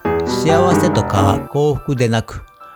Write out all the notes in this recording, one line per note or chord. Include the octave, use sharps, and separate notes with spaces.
E2 G#4
B2 G3
G1 G4
G2 D#3 G#3
E1
D#2 C#3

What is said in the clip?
幸せとか幸福でなく